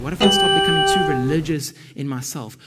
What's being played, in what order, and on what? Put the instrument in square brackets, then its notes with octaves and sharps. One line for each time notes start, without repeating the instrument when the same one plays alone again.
[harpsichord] G3 G#3 B3 [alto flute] G4 [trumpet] G5 [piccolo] F#7